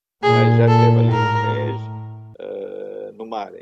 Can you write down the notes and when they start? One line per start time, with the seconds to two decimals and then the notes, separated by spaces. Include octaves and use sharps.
0.23 A#2 G#4
0.68 A4
1.12 A2 A#4